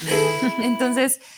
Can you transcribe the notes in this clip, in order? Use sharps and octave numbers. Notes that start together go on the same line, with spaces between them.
E4 G#4 A4 B4